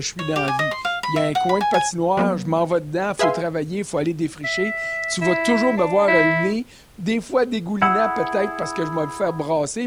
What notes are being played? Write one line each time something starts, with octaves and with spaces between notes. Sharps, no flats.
C#5
G4
G#5
D#5
C6
F5
B5
E5
F#5
B5
G#5
G#5
F#3 A#3 B3
G#4 B4 E5 F5 G#5 C6
E5
E4
D4
E4
E4 G#4 F#5 B5 E6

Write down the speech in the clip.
je suis dans la vie. Il y a un coin de patinoire, je m'en vais dedans, il faut travailler, il faut aller défricher. Tu vas toujours me voir le nez, des fois dégoulinant peut-être parce que je vais me faire brasser,